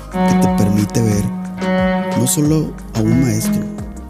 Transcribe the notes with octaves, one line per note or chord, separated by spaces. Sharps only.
F#3
F#3
F#3
E3
G#3